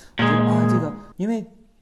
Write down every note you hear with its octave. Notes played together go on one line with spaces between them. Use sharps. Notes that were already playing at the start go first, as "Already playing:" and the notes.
A#2 G#3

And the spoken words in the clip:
我觉得啊，这个因为